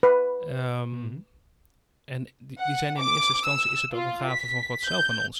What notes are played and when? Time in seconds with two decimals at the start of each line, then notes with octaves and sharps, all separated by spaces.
0.03 B4
2.59 F#5
3.00 D6
3.46 E6
3.93 F4
4.31 B6
4.88 G6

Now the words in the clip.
Mhm. En die, die zijn in eerste instantie is het ook een gave van God zelf aan ons.